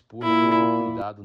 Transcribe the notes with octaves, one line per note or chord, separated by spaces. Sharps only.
A#2 E4